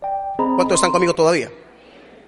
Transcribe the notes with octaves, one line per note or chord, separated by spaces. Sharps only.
D5 G5
C4 G#4 C5 D#5 A#5 B5
C6